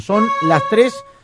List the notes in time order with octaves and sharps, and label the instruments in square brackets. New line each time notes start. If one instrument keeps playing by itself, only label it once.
[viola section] C#5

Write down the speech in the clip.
Son las tres